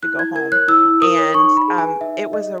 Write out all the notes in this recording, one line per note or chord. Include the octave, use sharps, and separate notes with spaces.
E4 F#6
E4 G#6
A#4 G#6
C#5 F#6
E4 E6
E4
A#4 D#6
C#5
D#4 C#6
D#4
B5
G#4
G#5
B4
D#4 E5
D#4
G#4 D#5